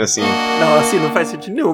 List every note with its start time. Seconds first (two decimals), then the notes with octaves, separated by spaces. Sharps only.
0.18 A#3 D4 F#4 D#5 A5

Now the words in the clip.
Assim. Não, assim, não faz sentido nenhum.